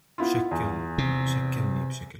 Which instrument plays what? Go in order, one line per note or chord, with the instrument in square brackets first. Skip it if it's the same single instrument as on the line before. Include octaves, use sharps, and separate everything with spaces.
[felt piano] B3 E4 F4
E2
[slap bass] C3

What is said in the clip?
شكل شكلني بشكل